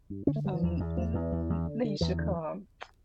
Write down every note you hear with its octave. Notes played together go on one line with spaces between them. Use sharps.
G2
D3 C#4
A3
G2 G3
E3
E2
E2
E2 F3
E2 E3
E2
E2
D3
D3
E2 E3
D3